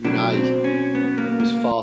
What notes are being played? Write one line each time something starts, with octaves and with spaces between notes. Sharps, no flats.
B2 F#3 D4
C4
C#4
B3
A#3
A#3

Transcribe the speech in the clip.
mean, I was far